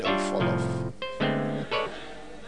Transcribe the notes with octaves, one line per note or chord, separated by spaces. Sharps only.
G3 D4 F4 C#5 E5
C2 A2 F3
C5
D3 G#3 A3 B3 C4
A4 B4 C#5 D5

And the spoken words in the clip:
they will fall off.